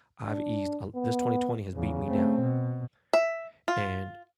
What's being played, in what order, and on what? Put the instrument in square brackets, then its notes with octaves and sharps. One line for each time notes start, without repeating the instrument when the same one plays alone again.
[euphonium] D4
B3
[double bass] E2 [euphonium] C#3
[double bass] A3 C4
B2
[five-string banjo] E5
F4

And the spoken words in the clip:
I've eased, uh, this 2020 has beat me down. And